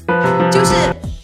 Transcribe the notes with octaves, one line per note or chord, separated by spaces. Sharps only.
F3 B4
C3
F3
C3
F3